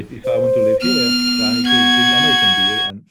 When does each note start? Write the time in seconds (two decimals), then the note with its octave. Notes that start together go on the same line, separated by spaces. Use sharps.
0.24 C5
0.82 B3 F6
1.67 F#4 G#6